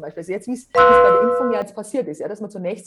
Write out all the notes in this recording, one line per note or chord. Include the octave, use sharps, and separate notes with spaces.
B4 F5 C6 E6 F#6